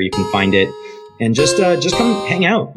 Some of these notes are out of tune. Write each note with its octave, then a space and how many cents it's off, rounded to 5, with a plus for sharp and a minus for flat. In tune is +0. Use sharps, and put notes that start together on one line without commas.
G#4 +35 A#5 +30
F4 +0 C5 +30
D#4 -20 G4 -5 C5 +0